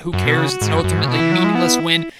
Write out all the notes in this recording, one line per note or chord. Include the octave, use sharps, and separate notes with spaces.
F#2 F#4
B2
C#3
G#2
F#2
F#2
G#2
C#3
B2 E4
E3
F#3
G#3
B3 E4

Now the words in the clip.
who cares? It's an ultimately meaningless win.